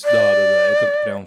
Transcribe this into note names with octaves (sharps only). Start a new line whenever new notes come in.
D5